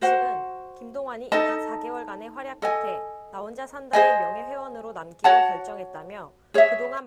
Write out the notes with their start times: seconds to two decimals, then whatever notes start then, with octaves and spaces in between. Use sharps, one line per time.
0.01 F#4 C5 F#5
1.32 D#4 A4 D#5 A5
2.62 A4 D#5 G#5
3.93 G#4 C5 D#5 G#5
5.24 F#4 C#5 F#5 A5
6.54 G#4 C#5 E5